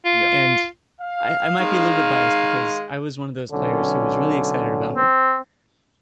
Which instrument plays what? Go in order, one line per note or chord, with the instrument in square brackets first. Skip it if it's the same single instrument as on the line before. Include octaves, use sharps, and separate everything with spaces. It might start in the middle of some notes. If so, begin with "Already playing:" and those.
[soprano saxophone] F4
[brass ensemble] F5
[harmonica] D#3 G#3
[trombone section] B1 D3 C#4
[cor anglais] C4